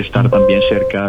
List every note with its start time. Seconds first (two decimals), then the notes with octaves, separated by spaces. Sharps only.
0.16 B2
0.33 C5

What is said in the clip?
estar también cerca